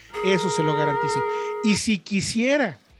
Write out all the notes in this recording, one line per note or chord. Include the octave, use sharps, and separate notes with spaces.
G#4 A#4